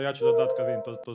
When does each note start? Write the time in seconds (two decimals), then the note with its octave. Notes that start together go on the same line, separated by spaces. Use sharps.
0.20 A#4
0.32 E5
0.44 C5
0.56 E5